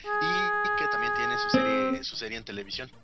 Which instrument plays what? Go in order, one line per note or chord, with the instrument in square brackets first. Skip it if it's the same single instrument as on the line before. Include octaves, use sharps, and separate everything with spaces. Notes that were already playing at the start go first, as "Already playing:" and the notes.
[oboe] G#4
[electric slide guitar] C4